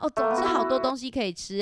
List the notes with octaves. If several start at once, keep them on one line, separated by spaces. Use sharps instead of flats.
A3
A#3
B3
F#4
E4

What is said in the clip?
哦，总之好多东西可以吃。